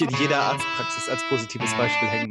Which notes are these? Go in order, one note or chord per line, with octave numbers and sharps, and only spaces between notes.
C#3
E4
A2
D4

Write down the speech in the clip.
in jeder Arztpraxis als positives Beispiel hängen